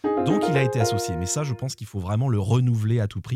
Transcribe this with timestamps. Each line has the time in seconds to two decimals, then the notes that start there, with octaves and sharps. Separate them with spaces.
0.04 D#4 G#4
0.17 C4 F4
0.29 D#4 G#4
0.42 F4 A#4
0.54 G#4 C5
0.80 F4 A#4